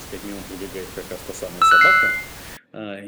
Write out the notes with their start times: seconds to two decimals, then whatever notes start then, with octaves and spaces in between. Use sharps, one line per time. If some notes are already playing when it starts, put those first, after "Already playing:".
1.62 E6
1.71 F#6
1.81 C7